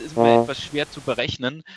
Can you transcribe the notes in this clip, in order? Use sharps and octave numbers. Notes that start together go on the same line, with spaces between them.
A#2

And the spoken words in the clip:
ist immer etwas schwer zu berechnen